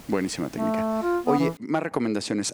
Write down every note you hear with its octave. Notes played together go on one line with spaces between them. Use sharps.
A3
F4
B3
E3